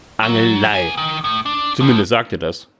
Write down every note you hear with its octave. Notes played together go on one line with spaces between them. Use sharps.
F#3
B3 G#5
D#3
A2
D4
F2 F3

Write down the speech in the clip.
Angelei. Zumindest sagt ihr das.